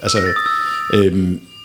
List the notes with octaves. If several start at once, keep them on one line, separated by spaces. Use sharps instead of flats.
E6
A#6
A6
D#6
E6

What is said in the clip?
Altså, øhm,